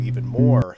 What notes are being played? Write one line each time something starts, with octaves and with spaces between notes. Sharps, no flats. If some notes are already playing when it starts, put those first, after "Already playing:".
Already playing: B2
B2